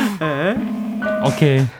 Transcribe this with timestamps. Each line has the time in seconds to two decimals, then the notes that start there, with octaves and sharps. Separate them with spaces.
0.23 C6
0.56 G#3 A3 B3
1.02 D#5 D6 F#6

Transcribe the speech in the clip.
네. 오케이.